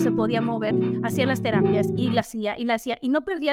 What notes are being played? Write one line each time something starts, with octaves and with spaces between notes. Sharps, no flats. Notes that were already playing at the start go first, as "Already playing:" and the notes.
Already playing: C3 F#3 A3 E4
D3 G3
B2 F#3 A3 F#4
A2 F#3 A3
A2 E3 G3 F#4
G4
F#4
A2 F#3 A3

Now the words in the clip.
se podía mover, hacía las terapias y la hacía y la hacía y no perdía